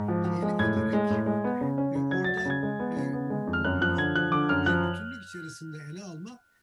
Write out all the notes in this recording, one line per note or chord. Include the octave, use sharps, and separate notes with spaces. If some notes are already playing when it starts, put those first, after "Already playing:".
Already playing: G#2
F3
F3
G#3
A2 G#6
A2
G#3
A2
G#3
B3
C#3
C#4
C#3
F#3 G#6
A6
F#3
A6
C#3 G#6
G#3
B3
C#3
B3
G#3
F2
F6
F#2 F#6
F3 F#6
D3 G#6
F3 F#6
D3 D6
F#2 F6
F3 F#6